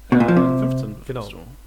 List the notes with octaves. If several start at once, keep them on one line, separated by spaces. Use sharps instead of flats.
B2
A#2
F3
C3